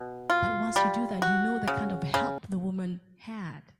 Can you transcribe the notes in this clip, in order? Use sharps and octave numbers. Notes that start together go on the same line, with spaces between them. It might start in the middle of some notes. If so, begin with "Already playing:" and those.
Already playing: B2
F4
G3
F#4
C#3
C#3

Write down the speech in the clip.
But once you do that, you know the kind of help the woman had.